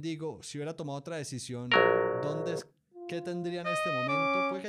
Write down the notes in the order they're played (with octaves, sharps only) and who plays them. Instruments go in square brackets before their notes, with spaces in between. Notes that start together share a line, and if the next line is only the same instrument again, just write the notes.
[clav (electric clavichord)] A#1 F#3 A#4
[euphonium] F4
[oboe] D#5
[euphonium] C#4 [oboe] D6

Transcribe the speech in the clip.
digo, si hubiera tomado otra decisión, ¿dónde es, ¿qué tendría en este momento? Puede que